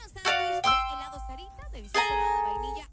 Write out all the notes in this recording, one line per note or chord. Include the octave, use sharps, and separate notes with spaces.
F#4 A4 D5 F5
G5 C6 D#6 E6
G#4 A4 G#5 A#5